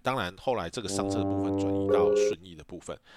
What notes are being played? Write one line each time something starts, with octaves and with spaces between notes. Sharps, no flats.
G2
G#4 C5